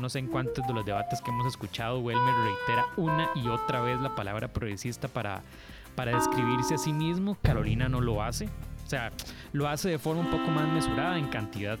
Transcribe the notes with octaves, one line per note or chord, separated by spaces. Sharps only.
E4
A#4
G5
B5
F5
F5
B5
B4 B5
E4 C5
A4
C#4 D#4 F#4 A5
D#1 A2 D3
C4 E4